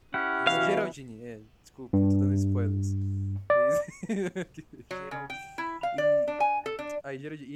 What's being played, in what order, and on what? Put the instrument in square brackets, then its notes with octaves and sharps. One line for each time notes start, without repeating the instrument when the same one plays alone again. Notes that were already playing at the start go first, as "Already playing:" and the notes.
[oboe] C#4 [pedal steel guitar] E4 G4 F#5
[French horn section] B2 E3 [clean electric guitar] F5
[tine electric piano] G2
D5
[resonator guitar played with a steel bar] F#3
C#3
G5
E4
F5
D5
D4
G#5
A4
D4